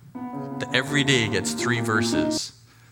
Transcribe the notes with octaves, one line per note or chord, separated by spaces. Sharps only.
B3
C#3
B3
C#3
D#2
D#2
D#2
A#3
A#2
A#2
A#2
D#4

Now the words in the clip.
The every day gets three verses.